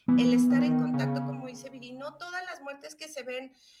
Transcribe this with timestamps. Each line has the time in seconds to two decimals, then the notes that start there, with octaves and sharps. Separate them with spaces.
0.08 E3 B3
0.50 D#3
0.94 C#3